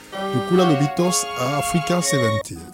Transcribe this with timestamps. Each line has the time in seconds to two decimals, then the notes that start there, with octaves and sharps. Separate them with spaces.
0.13 G3 G4
0.52 F#4 C#5 F5
0.99 G#4 C#6 F6
1.47 F5
2.01 C#4 C#6 A#6